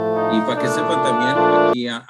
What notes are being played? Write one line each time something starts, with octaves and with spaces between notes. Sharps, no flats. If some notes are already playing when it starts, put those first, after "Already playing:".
Already playing: A2 F3 A3
D#4
A#2 F3 A3 D4
A#2 F3 A3